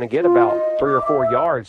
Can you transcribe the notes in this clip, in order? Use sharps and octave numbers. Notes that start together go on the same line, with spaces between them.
F4
D#5
D6
E5
E6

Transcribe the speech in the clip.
to get about three or four yards.